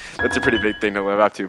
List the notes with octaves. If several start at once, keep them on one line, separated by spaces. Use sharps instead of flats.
G#6
G#6
G#6
F#7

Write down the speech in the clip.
that's a pretty big thing to live up to.